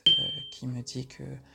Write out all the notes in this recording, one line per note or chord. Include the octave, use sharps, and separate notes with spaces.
G7